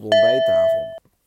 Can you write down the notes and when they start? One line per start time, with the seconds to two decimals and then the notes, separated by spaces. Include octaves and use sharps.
0.12 E5